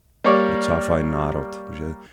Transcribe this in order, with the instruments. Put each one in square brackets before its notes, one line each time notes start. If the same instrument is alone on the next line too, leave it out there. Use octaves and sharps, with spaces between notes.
[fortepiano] G3 A#3 A#4 C#5 D5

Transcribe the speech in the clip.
docela fajn národ, že,